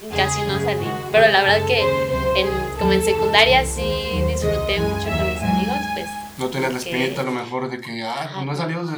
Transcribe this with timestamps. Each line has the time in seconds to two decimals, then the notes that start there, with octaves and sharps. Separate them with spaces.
0.12 E2 C#3 G#3 G#4
0.46 F#2 C#3 G#3
0.79 G#2 D#3 G#3 F#4
1.12 C#2 C3 D#3 G#4
1.44 F#2 C#3 G#3 A4
1.78 D#2 C#3 G#3 C5
2.10 C#2 C3 F#3 C5
2.43 C2 C3 D#3 G#4
2.77 D#2 D#3 F#3 A4
3.09 F#2 C#3 E3
3.43 C2 C3 E3
3.75 D#2 D#3 G#3 C5
4.09 D#2 D#3 F#3
4.41 C2 C3 D#3 G#3 D#5
4.74 F#2 E3 G#3 G#5
5.07 D#2 D#3 F#3 E5
5.40 G#2 F#3 G#5